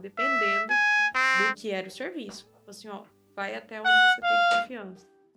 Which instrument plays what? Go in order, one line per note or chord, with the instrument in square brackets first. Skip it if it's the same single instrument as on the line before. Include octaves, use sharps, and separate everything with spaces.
[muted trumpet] E5
G#5
C4
[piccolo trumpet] F#5
F5